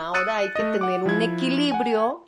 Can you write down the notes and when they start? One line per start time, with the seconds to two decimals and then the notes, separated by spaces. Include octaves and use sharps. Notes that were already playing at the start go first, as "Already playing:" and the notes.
0.14 D#6 E6 F#6 A6 C#7 D#7
0.55 A3 D#5
0.81 F#5 D6
1.06 F3 E4 G#6
1.72 F#5 G#5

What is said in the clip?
ahora hay que tener un equilibrio,